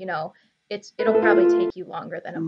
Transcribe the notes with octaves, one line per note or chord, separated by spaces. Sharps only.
B4
A3
A4
F4